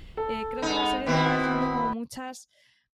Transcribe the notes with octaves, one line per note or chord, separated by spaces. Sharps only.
A4
G#3 B3 D#4
B2 D#3 B3 C4 E4